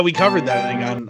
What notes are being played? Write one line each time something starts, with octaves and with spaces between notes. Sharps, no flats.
B2 G3 A5
G5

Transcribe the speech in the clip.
we covered that I think on